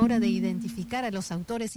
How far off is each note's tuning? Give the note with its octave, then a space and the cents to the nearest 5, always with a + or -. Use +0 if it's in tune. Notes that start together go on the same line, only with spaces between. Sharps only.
A#3 -10